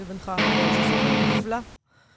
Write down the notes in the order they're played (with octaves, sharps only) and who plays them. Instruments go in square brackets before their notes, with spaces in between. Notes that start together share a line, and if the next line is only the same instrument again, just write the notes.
[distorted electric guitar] D2 G#2